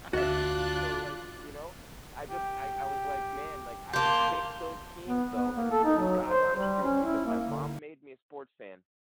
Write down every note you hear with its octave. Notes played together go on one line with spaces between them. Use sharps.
D2 D4 F4 F#4 E5 F#6
G4
A#3 G4 A5 C6 G6
B3
B3
A#3
A4
D#4
F#3
C5
G3
C#4
E4
A#3
D3